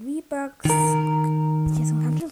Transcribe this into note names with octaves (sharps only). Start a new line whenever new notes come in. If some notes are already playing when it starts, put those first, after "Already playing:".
D#3 A#4